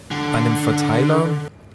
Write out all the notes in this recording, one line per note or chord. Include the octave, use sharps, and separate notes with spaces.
D3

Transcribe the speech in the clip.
an dem Verteiler